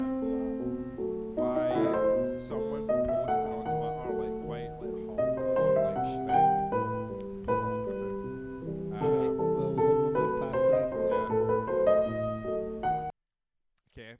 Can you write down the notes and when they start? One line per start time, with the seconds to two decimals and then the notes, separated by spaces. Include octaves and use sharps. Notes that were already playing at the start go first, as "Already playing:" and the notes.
Already playing: C4
0.22 A3
0.60 B2
0.98 F#3 A3
1.37 B2 D#4
1.56 D#4
1.71 F#4
1.75 F#3 A3 E4
1.85 D#5
1.94 C5
2.14 B2
2.51 A3
2.89 B2 D#5
3.08 E5
3.28 A3 F#5
3.46 F#5
3.65 D#3 F#5
4.05 F#3 A3
4.42 D#3
4.81 F#3 A3
5.18 C3 D#5
5.37 C5
5.56 D#3 G3 C5
5.76 E5
5.96 C3 F#5
6.29 F#5
6.33 D#3 G3 G5
6.72 A2 B4
7.10 G3
7.47 A2 B4
7.87 G3
8.24 C3
8.62 E3
8.67 G3
9.01 C3 A4
9.38 E3 G3 A4
9.76 C3 A4
10.15 F#3 A3 B4
10.53 C3 C5
10.72 D#5
10.92 F#3 A3 C5
11.11 B4
11.29 A2 A4
11.40 A4
11.49 B4
11.67 F#3 A3 C5
11.87 D#5
12.06 A2
12.44 F#3 A3
12.83 D#3 F#5